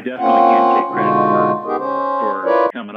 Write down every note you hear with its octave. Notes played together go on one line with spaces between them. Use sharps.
A#3 C4 C#4 F4 F#5
B2 D3 G#3 D#4 F4 F#4
B3 D#4 G4 G#4 A#4
C#4 C5
E4 F4 A#4 B4 C#5 D5